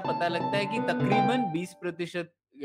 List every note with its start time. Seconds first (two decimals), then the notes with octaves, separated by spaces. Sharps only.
0.04 D#2 A5
0.29 F#3
0.40 A5
0.52 D3
0.77 B3
1.00 D3
1.12 G5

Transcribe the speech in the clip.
पता लगता है कि तकरीबन 20 प्रतिशत